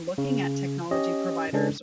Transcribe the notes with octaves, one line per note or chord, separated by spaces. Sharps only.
C#3
C#4 G4 C#5 D#5
C#3 G#3 C#4 D4 A4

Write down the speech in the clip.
looking at technology providers